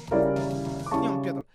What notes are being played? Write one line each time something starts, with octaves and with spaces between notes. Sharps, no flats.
C#3 G3 C#4 E4 A#4 D5
D6
C#3 G3 C#4 E4 A5 C#6